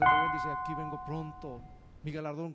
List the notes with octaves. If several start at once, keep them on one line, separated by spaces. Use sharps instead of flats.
F#5 C6